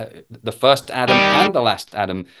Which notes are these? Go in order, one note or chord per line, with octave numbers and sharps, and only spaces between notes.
D#3 G3 G4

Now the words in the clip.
the first Adam and the last Adam.